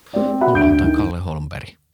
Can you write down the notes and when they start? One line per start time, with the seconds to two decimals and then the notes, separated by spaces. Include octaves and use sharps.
0.13 C4 D5
0.41 F#4 E5 F#5 B5
0.54 D2 G6 D7
0.84 D#3